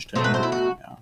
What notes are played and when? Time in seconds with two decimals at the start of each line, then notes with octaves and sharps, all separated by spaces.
0.15 B2 F#3 A3 C5
0.24 B4
0.34 C5
0.43 E4
0.52 F#4